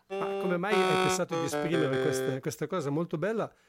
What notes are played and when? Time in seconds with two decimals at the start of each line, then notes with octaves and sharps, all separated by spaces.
0.11 G3
0.71 F#3
1.31 E3
1.52 D3
1.73 C3
1.92 C3